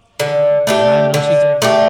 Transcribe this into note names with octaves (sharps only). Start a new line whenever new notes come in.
D3
A3 D4 G4
D3
A3 D4 G4